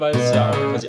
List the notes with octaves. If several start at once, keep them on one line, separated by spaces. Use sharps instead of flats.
B2
A2
C#3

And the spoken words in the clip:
weil es ja auch quasi